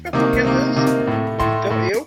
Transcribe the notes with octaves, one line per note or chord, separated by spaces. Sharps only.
C3 D#3 A#3
C3 D#3 A#3
C3 D#3 A#3
A2 A3
A2 A3 C6
A2 A3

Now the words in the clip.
para qualquer dança. Então eu